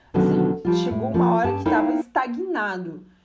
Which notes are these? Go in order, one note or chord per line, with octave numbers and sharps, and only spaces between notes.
B2 D3 D#3 F#3 B3 C#4
F3 G3 F4
A2
F3 A#3
G2 C#4 G4 G#5 A5
D#4 E4 A#4 C#5 F5 G5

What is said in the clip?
assim, chegou uma hora que estava estagnado